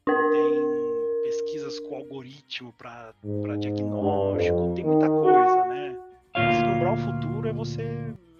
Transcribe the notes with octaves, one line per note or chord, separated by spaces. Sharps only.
D4 A#4
G#2
G2
F2
D#3
F#4
D2 A#2 F3 F4 C#5 F5